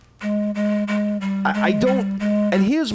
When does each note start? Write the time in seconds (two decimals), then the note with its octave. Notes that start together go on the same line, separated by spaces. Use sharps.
0.22 G#3
0.55 G#3
0.88 G#3
1.21 G3
1.54 G#3
1.86 G3
2.20 G#3
2.53 G3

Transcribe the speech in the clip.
I, I don't. And here's